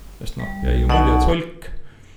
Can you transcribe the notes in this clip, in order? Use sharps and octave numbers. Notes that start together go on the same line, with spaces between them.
G3
B1
B2 D#4 D5 F#5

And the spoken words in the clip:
sest noh, jäi ju mulje, et solk.